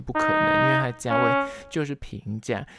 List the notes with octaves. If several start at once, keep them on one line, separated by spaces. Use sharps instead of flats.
D#4
C#4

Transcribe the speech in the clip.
不可能，因为它的价位就是平价。